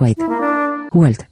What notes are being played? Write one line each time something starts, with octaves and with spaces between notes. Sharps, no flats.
E4
A#3
D4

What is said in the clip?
White, Walt